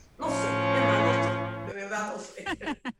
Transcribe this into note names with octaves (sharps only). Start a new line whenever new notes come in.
A2 F3 C#4